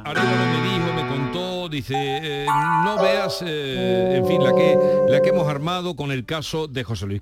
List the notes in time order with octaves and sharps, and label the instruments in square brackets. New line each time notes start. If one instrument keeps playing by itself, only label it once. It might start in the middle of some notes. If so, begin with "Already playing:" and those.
[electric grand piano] B2 A3 F#4 F#6 G6
[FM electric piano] G5
A5 B5 C#6 D6 F6 F#6
G4 C#5 D5 E5
[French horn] F#3
[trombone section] G2 D3 C5